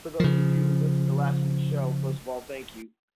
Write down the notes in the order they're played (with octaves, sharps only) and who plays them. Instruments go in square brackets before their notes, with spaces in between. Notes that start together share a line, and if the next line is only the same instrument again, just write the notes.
[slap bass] C#3 F3